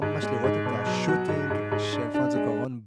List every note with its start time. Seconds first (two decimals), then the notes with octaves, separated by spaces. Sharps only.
0.02 G#2
0.22 G#3
0.44 G#2
0.65 B2
0.86 F#3
1.08 F#4
1.29 G#2
1.50 G#2
1.72 G#2
1.93 D4
2.14 D4
2.35 G#3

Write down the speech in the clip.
ממש לראות את השוטינג שאלפונזו קורון